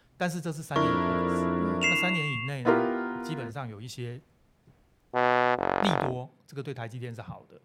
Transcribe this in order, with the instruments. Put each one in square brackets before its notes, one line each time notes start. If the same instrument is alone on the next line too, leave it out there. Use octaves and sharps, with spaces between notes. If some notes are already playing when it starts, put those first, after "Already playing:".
[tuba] F2 [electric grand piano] D4 E4 A#4 [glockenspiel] C#6
[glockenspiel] C7 E7 F7
[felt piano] B3 E4 F4 G4 A#4
[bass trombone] B2
F#1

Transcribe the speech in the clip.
但是这是三年以后的事。嗯，那三年以内呢，基本上有一些。利多，这个对台积电是好的。